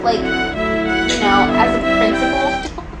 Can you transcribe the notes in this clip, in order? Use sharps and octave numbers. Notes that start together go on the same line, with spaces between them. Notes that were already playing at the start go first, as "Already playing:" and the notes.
Already playing: D3 F#3 C4 E4
F#5
F#3 A3 E4 E5
F#5
D3 G3 B3 E4 F#5
E5
G3 C4 E4 E5
G5